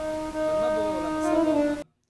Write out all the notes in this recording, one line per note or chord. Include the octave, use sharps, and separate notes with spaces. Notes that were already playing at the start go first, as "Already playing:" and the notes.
Already playing: D#4
D#4
F4
E4
D#4
D4